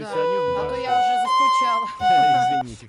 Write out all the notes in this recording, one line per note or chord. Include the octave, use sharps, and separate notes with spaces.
B4
F#5
C6
F#5